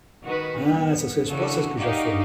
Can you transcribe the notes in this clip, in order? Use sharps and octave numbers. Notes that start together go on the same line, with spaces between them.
D#3 F#4 B4
G3 B3
C#3 E3 C#4 D4 F#4 A4
D#4 F#4 G4 D5 D#5 F5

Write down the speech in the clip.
Ah, essas respostas que já foram